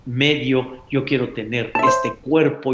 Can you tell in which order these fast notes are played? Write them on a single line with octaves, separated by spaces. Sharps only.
A5 E5 C6 C5